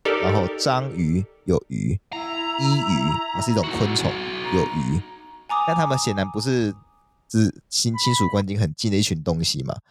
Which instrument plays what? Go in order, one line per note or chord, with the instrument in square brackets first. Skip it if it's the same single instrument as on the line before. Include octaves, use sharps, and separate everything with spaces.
[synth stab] D#4 G4 A4 A#4 D5
[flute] E4 [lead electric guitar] A#5
[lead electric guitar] D#4 F#4
[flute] A#5
[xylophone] G#5 A#5 D6 D#6
[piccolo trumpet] B5